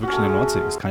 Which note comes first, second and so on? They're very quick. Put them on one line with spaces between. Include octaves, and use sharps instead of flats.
F#4 C#4 A3 G#3